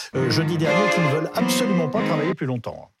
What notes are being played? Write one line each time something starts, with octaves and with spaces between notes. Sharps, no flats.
G#2 D#3 F3
D4 F4 G#4 C5 D5
E3 F#3 A#3 B3 C5
D#3 G#3 B3 C4 D#4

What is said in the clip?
euh, jeudi dernier et qui ne veulent absolument pas travailler plus longtemps.